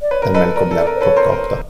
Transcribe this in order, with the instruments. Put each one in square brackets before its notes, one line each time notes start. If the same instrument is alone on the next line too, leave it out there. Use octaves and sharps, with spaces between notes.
[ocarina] D5
[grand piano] B4 [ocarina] C#5
[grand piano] A#4
[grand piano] A4 B4 [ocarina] D#5
[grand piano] A#4 [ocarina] D5
[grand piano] A4
[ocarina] D5
[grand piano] A#4
[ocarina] C5
[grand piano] A4 B4 [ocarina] C#5
[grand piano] A#4 C5
A#4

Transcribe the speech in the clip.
den melka blir plukka opp, da,